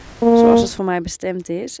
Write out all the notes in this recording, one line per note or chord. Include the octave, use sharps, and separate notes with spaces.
A#3